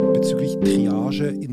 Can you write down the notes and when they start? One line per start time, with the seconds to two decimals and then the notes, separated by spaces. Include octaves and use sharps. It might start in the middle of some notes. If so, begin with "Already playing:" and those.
Already playing: E3 G3 C4 A4 C5
0.62 G3 D4 G4